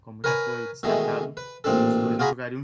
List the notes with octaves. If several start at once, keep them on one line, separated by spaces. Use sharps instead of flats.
A#4 B4 C#5 G#5 A#5 B5
B2 D#3 E3 G#3 A3
B4
A1 A#2 C4 D4 A4
F4 F#4 G#4 A#5 B5